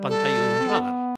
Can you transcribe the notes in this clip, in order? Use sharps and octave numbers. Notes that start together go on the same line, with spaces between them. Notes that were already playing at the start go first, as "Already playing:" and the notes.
Already playing: G3
A4
C4
B3